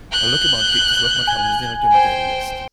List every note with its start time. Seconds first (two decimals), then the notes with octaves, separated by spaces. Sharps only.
0.12 F#6 G6
1.27 G#5
1.92 C5 G5